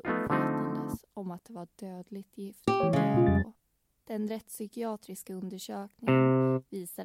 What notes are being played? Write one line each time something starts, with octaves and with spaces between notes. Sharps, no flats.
A3 B3 D#4 F4
D3 F3 A3 C4 D#4
G4
E3 C#5
C#3 G#3
B2 F4
F2 G3 A6
C3